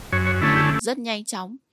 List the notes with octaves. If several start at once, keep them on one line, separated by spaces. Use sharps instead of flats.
F#2 C#5
C#5
D3 A3 C#4 E4
G4